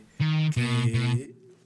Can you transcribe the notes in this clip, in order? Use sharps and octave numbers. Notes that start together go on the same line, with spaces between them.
D#3
B2
B2